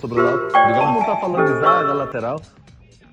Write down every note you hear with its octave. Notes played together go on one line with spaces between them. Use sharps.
F4 G4 A#4 C5 E5 C6
C#5 D5 G5 C#6
A5
E5 G#5
C#4 G4 A4 C5 D#5
B4 C#5 D#5 E5 C#6 E6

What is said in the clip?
sobre o Náutico. Diga Todo lá. mundo tá falando de zaga, lateral.